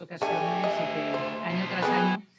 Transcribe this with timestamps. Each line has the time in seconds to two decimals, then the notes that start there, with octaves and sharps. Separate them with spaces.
0.22 D2 D3 A3 G4 G#5
0.64 D#5 E5
1.14 C5
1.50 B2 F3
1.82 E3 B3 C4 G#4 B4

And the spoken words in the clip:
ocasiones y que año tras año